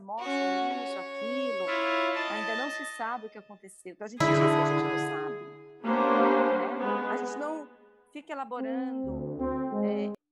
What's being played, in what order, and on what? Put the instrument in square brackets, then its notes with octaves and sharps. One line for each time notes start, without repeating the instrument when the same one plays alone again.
[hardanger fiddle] C#4 F#4
C#5
[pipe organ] E4 F4
[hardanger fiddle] D#5 [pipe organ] A5
[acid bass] D3 [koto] E4 [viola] G#4
[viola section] A#3 B3 C#4 D4 G4 C5
G#3 B3
[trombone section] C4
D2
C4
G#3